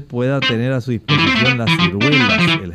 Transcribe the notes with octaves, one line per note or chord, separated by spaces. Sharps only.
C4
D3
E3
C4
A3
B3
E3
F3
D4
C4
B3
A3
F3
E3